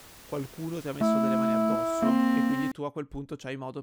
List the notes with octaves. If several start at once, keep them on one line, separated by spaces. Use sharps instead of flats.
A3 E4
A#3 C4